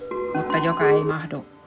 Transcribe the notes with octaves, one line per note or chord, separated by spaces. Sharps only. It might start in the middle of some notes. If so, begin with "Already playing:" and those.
Already playing: B4
F#4
C#4
C6
C#4
G#4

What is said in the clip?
mutta joka ei mahdu